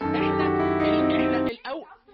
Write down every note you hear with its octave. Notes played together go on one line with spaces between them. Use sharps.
F#2 D#3 A4
G4
F#4
E4
D#4
C4
C4